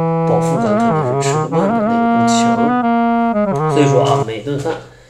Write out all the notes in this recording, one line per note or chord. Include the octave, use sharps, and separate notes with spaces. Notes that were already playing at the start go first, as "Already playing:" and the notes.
Already playing: E3
A#3
G#3
A#3
D#3
B2
C#3
C#3
D#3
E3
G3
A#3
G#3
A#3
A#3
B3
A#3
G#3
G3
C#3
D#3
C#3